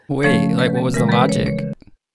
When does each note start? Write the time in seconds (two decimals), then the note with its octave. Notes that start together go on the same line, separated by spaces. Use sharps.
0.23 C#3 F3 A3 C#4 C#5
0.59 B4
0.94 C#3 E3 G#3 A#4
1.12 B4
1.29 C#5
1.46 C#5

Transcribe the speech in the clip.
Wait, like what was the logic?